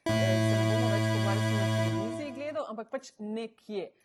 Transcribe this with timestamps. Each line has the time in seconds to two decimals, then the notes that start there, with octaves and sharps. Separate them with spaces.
0.06 A2 E4